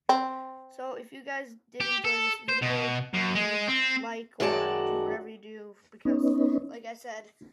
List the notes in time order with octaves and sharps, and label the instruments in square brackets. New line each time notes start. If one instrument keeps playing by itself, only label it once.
[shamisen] C4
[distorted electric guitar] G4
A4
C5
B2
F#2
G#3
C4
[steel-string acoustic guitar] F#2 D#3 G#3 F#4 D5 A5
[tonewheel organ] B3 C#4 D#4